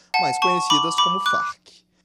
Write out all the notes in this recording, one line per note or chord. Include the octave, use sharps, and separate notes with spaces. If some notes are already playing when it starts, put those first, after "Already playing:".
F#5 A5
A5 C#6
B5 D6
B5 D6
D6 F#6